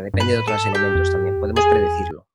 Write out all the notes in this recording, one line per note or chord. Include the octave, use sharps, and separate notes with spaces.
G2
B4
A2
A4
G#2
G2 G4
F2
G2
E2
G#4